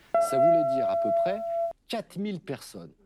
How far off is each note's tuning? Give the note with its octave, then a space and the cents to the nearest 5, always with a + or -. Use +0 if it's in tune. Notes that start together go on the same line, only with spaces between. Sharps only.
E5 +40